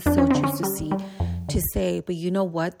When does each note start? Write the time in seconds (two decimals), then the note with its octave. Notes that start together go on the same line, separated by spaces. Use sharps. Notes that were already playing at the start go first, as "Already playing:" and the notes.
0.06 F2 D4
0.18 C#4
0.31 D3 C4
0.44 C#4
0.63 G3
0.91 G3
1.20 F2
1.49 D3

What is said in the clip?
still choose to see, to say, but you know what?